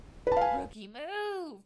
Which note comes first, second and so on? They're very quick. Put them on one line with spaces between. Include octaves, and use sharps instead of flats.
B4 A5 F5 G#5